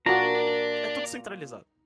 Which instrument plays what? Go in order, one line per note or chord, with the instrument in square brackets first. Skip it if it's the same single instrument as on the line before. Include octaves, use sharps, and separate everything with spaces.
[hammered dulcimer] A#2 [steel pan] F4 F#4 [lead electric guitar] D5 A5 [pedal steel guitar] A#5